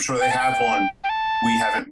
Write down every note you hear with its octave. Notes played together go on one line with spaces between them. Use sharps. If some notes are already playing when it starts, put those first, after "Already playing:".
G5
A5
G5
G5
A5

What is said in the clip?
sure they have one. We haven't